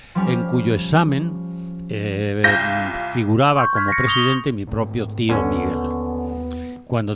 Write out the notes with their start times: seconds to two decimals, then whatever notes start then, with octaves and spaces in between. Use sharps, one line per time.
0.15 F3 G3 C#4 D5
2.44 C2 F4 G6 A#6
3.56 C6 C#6 G6
3.75 F6 G#6 B6
3.88 A#6 B6 C#7
4.06 C#6 D#6 F7 G7
4.67 G#2 A3 C4
5.29 D#2 D3 B3 C#4